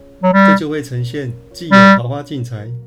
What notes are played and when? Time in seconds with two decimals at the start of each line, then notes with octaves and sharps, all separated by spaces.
0.23 F#3
0.33 G3
1.72 G3